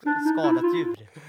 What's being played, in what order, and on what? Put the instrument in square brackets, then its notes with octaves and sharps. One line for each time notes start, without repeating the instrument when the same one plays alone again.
[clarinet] D4
D#4
E4
F4